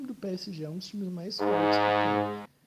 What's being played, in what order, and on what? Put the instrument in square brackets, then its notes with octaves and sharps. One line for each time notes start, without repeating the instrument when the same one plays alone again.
[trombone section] G#2